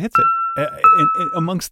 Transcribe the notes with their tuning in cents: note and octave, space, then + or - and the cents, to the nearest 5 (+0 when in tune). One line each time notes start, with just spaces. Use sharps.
E6 +35
E6 -20